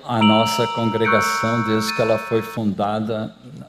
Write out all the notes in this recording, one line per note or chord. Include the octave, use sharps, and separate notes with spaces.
A#5 E6 D7 F7 F#7
C#6 E6 F#6 G6 C#7 D7
A6 D#7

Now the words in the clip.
a nossa congregação desde que ela foi fundada,